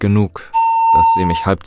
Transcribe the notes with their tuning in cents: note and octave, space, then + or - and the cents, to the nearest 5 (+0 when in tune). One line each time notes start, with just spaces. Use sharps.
A#5 -45